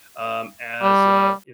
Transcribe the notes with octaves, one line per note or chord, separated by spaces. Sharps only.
G3